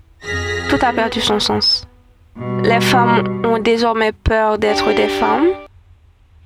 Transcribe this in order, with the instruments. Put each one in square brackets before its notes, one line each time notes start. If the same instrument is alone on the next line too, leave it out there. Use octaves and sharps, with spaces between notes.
[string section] F2 G#4 F6 A#6 B6
B3
[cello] B2 G3
[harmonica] D4 G4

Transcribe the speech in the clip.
Tout a perdu son sens. Les femmes ont désormais peur d'être des femmes.